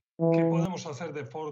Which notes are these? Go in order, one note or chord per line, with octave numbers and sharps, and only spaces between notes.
E3